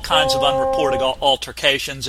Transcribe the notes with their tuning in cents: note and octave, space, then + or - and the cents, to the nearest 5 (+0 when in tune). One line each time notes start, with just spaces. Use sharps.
C4 +25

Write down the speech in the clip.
kinds of unreported altercations.